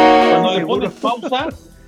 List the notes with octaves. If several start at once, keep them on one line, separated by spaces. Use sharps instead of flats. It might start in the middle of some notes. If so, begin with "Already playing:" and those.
Already playing: A#3 D#4 F#4 C#5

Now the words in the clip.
Cuando Sí, le seguro. pones pausa,